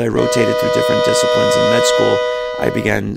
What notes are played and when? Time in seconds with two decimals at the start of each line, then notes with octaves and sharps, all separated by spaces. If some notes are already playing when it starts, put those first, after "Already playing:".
0.18 B4 D#5